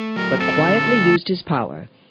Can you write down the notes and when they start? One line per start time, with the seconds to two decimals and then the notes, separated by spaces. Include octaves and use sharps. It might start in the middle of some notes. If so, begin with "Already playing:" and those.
Already playing: A3
0.16 F#3 A#4
0.40 C4 A4
0.63 D3
0.87 A3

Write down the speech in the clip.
but quietly used his power